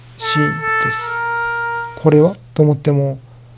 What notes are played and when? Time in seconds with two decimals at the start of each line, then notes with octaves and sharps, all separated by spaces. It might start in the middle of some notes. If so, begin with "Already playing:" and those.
0.22 A4
0.60 A4
0.99 A#4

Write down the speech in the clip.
シーンです。これはと思っても